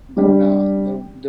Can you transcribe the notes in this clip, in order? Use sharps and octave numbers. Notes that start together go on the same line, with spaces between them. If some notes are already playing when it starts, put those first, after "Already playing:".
G3 D4 G4